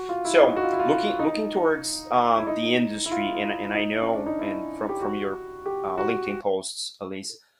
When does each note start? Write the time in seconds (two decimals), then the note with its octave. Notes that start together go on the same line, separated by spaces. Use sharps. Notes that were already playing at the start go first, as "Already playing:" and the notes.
Already playing: F#4
0.09 F4
0.25 E4
0.41 D#4
0.56 F#4
0.63 F4
0.72 E4
0.80 F4
1.19 D#4
2.38 E4
2.47 D#4
3.06 E4
3.12 F4
3.75 D#4
4.02 C#4
4.14 D4
4.26 D#4
4.39 E4
4.89 G4
5.01 F#4
5.66 G4
5.98 F#4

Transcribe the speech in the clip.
so looking looking towards uh, the industry, and and I know, and from from your uh, LinkedIn posts, Elise,